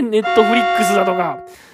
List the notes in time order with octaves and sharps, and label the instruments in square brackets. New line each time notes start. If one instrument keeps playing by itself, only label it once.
[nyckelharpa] F#4 F5